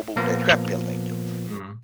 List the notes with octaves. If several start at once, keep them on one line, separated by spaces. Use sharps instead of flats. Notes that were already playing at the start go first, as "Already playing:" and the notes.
A#2 F3 A#3 B3